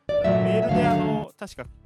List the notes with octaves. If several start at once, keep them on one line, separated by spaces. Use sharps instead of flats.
D5
A#2 F#3 A3 E5
E5
D#2 D3 F#3 A3 F5
F5